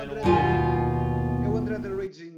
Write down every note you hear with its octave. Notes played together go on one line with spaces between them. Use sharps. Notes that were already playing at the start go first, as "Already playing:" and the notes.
D#2 B2 B3 F4 G#5